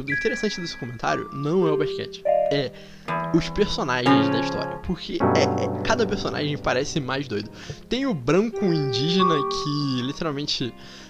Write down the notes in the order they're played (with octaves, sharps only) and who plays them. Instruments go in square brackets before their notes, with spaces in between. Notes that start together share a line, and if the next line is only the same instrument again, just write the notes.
[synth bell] G#6 B6 D7
D6
G4
D5 D#5 F5
[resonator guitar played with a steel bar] E2
C#3 F3 C#4
[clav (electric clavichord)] G2 B2 F#3 A3 C#4
[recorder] G4
[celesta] C#6 D6